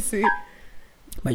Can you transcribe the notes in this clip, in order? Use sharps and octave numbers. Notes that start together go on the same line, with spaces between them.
G#5 A#5 B5 G6 G#6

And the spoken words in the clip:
sí. Para